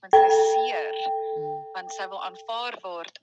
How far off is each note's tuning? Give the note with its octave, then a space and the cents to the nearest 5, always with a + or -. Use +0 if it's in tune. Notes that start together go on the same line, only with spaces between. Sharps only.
A4 +0 G5 +0